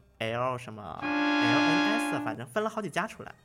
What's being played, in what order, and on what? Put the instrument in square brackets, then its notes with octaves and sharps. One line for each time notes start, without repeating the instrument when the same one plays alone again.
[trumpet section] C#4 F4 G#5 [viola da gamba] D4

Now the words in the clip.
L 什么 LNS 啊，反正分了好几家出来。